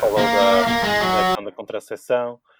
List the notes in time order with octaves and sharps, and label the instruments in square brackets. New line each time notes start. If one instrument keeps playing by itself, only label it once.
[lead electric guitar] A#3
A#3
G#3
F#3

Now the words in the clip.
falou da, Hum, da questão da contracepção.